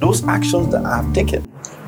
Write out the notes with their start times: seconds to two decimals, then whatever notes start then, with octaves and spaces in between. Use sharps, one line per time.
0.04 A#2
0.23 D4
0.58 D#1
0.94 D2